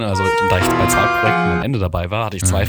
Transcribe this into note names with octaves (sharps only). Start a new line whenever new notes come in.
A#4
E2 B2 E4 F4
D6 G6 C7
F3 G#4 F#5